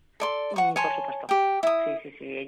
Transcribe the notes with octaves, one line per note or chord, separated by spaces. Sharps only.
A4 D5 C6
F#5 C#6
C#5 G#5 A5 C6
G4 G5
E4 D#6